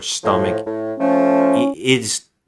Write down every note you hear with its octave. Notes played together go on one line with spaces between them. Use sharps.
A2 F3
A2
F3 A3 C#4